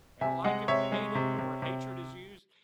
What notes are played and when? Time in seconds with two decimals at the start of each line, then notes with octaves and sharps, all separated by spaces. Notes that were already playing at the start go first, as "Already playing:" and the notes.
0.21 C3 E5 G#5
0.45 G#3 D#5 F#5
0.68 C3 C#5 E5
0.92 G#3
1.15 C3
1.39 C3
1.62 C3